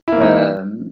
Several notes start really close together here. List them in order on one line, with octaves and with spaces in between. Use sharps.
E4 A#3 E3 D#4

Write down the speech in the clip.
euh,